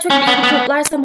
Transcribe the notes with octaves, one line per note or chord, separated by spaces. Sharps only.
C#4
B3
B3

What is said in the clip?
çok bilgi toplarsam